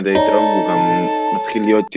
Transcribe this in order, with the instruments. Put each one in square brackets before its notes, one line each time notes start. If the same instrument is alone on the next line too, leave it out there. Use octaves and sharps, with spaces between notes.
[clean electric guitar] D#4 [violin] A4 A5 [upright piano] C#5 D5 A#5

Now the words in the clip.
די טוב, הוא גם מתחיל להיות